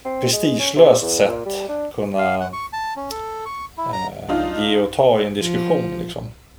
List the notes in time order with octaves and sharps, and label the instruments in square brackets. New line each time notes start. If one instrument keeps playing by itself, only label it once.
[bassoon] C4
G#3
C#4
C3
E2
A#2
G3
D4
[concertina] F5
F#5
C#6
A5
C#4
A4
C#6
E4
A#5
[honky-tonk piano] D4 D#4 F4
[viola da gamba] F3